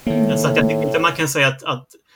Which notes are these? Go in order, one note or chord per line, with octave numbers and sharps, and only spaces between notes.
A2 D#3 A#3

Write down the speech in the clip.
Mm. Så att jag tycker inte man kan säga att, att